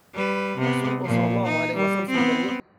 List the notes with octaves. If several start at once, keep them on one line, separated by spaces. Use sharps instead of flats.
G3 B4
C3 B3
A#2 F3
D#4
G3
B3 C4